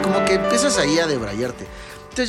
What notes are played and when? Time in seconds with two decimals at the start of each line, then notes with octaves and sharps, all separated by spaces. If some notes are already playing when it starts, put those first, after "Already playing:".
Already playing: D2 D3 G3 D4
0.14 E5
0.44 D5
0.75 B4